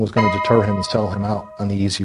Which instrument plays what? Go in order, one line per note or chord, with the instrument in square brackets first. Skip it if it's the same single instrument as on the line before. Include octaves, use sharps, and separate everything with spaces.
[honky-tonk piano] D#5 B5 C7